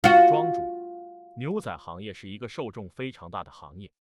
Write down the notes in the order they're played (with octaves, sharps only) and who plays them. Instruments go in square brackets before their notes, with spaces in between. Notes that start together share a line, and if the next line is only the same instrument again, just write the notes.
[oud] F4 F#4